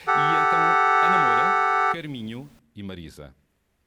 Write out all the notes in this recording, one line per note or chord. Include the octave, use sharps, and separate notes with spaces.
G4 A4 F#5